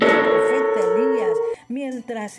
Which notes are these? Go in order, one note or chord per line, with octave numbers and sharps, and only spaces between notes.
A4 A#4 C#5